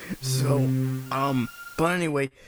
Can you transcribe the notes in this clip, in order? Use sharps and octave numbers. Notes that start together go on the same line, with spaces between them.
C3
F6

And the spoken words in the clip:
So, um, but anyway,